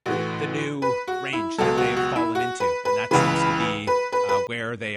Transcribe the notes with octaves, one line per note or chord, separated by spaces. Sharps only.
A1 A2 E3 F#4
B4
F#4
E4
C#2 B2 F#3 A4
F#4
F#4
E4
F#4
B4
B4
C#2 C#3 E3 B4
B4
B4
B4